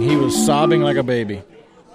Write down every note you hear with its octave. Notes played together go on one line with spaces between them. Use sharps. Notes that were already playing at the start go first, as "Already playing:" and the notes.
Already playing: F4
D4
A3
F4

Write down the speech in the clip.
He was sobbing like a baby.